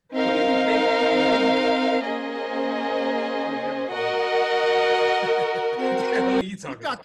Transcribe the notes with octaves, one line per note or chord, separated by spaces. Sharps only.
C4 D#4 A#4 F5
A#3 C#4 G#4 C5 D#5
F#4 A#4 D#5 F#5
C4 F#4 A#4